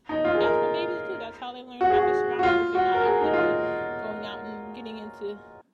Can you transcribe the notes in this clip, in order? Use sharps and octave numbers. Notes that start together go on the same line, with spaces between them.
D#4
F4
G#4
A#4
F#4
G#4
F#4
F#4
F4
F#4
A#4
G#4
D#4
F4